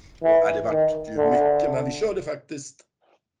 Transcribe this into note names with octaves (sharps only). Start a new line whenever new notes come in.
E3
D#3
D3